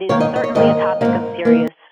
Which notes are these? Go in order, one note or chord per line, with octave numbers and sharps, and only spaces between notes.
G#2 D#3 A#3 C#5
D#5
D#5
C#5
G#2 D#3 A#3 D#5
G#2 D#3 A#3
D#3 A#3